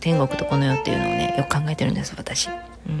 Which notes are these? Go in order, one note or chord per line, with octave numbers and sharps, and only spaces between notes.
C4
D4
A#4
A4
F4
F4